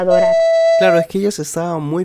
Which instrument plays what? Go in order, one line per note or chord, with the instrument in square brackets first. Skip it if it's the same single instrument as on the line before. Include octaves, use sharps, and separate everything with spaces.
[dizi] E5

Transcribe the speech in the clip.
adorar. Claro, es que ellos estaban muy